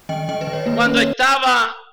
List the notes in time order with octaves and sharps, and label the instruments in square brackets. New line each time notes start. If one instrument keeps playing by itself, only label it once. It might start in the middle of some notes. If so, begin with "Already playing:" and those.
[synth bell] D#3 D#5 G5
D#3 D#5 G5
B4 D#5
D#3
C#5
A#3 B4
B4
C#4
C#5